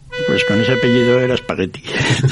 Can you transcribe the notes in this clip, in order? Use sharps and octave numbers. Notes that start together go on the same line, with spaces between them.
B4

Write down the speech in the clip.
Pues con ese apellido era Spaghetti.